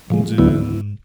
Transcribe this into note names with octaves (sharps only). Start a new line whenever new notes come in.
A2 F3 G#3
D2 D3 F#3 B3 E4